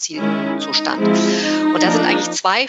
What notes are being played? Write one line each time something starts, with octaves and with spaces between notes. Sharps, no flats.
D#3 G#3 C#4 E4
D#4
F3 G#3 C4 E4
D#4
F3 A#3 D4